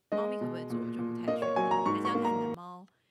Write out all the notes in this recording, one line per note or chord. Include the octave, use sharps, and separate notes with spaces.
G#3 D#5
B2
A#2
A#2
A#3 D#5
C#5
F#3 G#5
A#5
G#2 C#6
C#6
A#3
A#5